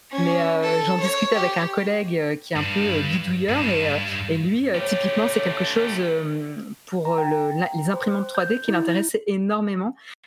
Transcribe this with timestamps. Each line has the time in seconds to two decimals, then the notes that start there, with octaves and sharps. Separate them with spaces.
0.12 C#4
0.62 A4
1.00 C#5
1.35 G4
2.56 G2
3.49 G2
4.74 A3 G4 C#5
7.05 A#5
7.18 G5
7.94 C5
8.35 G6
8.68 E4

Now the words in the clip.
Mais j'en discutais avec un collègue qui est un peu bidouilleur et, et lui, typiquement, c'est quelque chose pour le, les imprimantes 3D qui l'intéressait énormément